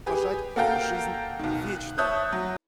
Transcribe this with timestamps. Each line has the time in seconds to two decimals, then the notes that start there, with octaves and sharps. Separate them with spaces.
0.06 G4 G#4 B4
0.56 A#3 F#4 A4 F5 G5 A#5
1.39 B1 D#3
1.69 F#6
1.98 C#5 E5 A5 D#6 F#6 G6
2.33 F#3